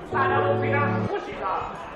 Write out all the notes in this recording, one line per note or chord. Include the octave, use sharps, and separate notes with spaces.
A2 F#4
A2 F#4
A4
A2 C#5
A2
F#3